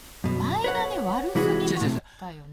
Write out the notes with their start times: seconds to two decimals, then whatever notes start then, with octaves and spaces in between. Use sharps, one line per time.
0.24 F#2 B2
0.64 B4 C#5 F#5
1.35 C3 E3 G#3 E4 F#4 G#4
1.81 A2 C3